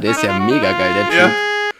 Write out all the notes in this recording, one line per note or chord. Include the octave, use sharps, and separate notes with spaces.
C#4
D#4
F4
F#4
D#4
F4
G#4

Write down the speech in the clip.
Der ist ja mega geil, der Typ. Ja.